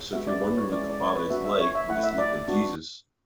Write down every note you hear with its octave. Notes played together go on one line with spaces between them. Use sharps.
G#3 B3 D4 F#4 E5
D5
B4
C#5
G#3 C#4 E4 D5
D5
C#5
B4
B3 D4 F#4 E5
E5
C#5
E5
A3 E4 F#5
E5
D5
B3 D4 F#4